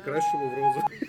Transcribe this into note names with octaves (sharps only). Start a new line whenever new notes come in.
G#5